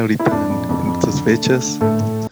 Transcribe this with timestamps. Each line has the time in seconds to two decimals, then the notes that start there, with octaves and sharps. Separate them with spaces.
0.19 E4
0.31 F2 D4
0.50 F2
0.69 F2
0.87 F2
1.06 D3
1.25 A3
1.44 A3
1.63 D3
1.81 A2 A3 A4
2.00 A2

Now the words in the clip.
ahorita en, estas fechas.